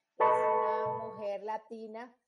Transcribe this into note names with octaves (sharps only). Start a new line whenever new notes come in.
A4 B4 D#5 A5 B5 C#6